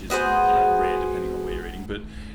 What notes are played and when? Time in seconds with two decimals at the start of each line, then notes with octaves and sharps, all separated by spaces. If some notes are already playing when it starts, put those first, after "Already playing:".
0.10 B3 F#4 G#4 C5